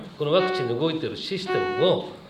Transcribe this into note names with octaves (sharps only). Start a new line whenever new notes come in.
F#4
F#4